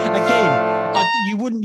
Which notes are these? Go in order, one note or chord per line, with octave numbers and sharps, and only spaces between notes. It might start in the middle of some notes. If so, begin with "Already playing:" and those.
Already playing: A2 F3 A3 D4 F4
F5
A#5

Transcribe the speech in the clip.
again, I, you wouldn't,